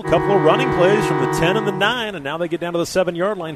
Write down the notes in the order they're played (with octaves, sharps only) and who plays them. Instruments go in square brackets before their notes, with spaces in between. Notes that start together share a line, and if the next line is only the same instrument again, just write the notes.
[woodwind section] D3 D#3 D#4 E4 F#4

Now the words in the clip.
A couple of running plays from the 10 and the 9, and now they get down to the seven yard line.